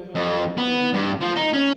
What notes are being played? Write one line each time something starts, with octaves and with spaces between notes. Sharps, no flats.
F2
B3
G2
F3
D#4
C#4